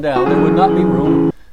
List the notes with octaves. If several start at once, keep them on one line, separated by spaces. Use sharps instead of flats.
F#4
F#2 E3 G#4
F#2 E3
C#3 E3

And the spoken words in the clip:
down, there would not be room